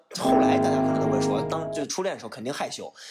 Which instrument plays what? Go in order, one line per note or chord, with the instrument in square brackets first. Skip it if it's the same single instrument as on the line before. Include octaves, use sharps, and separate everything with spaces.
[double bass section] G#1 D#3 [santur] G#3 E4 [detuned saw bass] A#3 [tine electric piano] C4 G5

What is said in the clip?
后来大家可能都会说，当就初恋的时候肯定害羞，